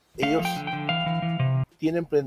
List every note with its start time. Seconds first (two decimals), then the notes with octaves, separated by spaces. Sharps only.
0.23 A3 F5
0.39 F3
0.45 G5
0.56 D3
0.67 G5
0.73 D3
0.89 E3 F5
1.06 E3
1.22 E3
1.39 C3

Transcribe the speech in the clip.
ellos tienen